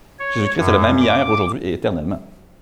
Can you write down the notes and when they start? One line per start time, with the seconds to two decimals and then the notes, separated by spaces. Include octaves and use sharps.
0.19 C#5
0.58 F#2
1.01 D6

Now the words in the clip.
Jésus-Christ est le même hier, aujourd'hui et éternellement.